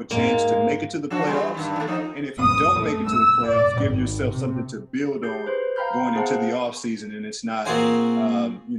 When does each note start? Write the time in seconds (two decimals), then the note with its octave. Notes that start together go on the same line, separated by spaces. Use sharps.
0.11 G#2 G#3 A#3
1.10 F3 D4 F#4
1.27 G3 B3
1.55 G2 D#3
1.76 D#3 A3
1.87 F3 D#4
2.40 D#6
2.82 A3
3.11 E6
3.48 D5
3.83 G#1
4.30 C3
5.23 G4 G#4 G6
5.46 B4 C5
5.76 F5 G5 A#5 B5 F6 G6
6.15 B3 G#4 C5 F5 F#5 A5
7.65 A#2 C4 F#4 G#4 C5 G#5